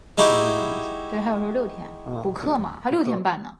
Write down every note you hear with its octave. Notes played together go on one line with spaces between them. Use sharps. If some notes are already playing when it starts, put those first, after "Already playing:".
G#3 D#4 E4 F#4 G4